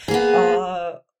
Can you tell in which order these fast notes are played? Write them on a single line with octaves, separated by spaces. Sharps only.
G#4 A#3 B3